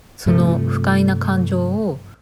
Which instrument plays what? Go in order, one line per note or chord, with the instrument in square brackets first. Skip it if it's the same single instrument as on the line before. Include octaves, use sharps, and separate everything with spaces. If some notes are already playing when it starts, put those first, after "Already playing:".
[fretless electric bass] G2 C3 F3 A3